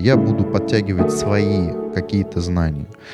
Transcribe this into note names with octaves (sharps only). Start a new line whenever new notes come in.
A2 C#3 E3 G3 A3
D3 A3 F#4 G#4 A#4 D#6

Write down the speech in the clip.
Я буду подтягивать свои какие-то знания.